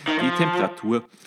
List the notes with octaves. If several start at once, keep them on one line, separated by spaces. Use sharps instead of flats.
D#3
F3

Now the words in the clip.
die Temperatur